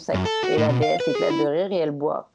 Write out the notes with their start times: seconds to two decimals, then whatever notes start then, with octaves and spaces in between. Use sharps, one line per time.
0.14 F#2
0.25 A4
0.43 F#4
0.58 A2
0.69 B2
0.82 F5
1.00 B4
1.15 G#4
1.30 E4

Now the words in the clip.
sexe. Et la déesse éclate de rire et elle boit.